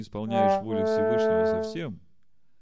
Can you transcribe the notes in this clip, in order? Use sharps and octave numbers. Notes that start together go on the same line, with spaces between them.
G3
A3